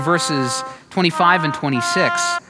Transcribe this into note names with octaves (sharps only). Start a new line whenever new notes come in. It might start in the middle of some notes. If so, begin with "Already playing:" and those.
Already playing: C4
D#4
F4